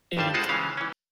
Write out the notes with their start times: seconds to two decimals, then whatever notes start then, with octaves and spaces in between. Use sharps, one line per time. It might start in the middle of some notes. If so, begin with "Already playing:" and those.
0.17 G1 G2 G3 C5 A5
0.34 G#3 D#4 F4 C5 F#5 A5
0.49 C#3 E3 G#3 C#4 F5
0.77 E3 C#4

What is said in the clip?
Eric,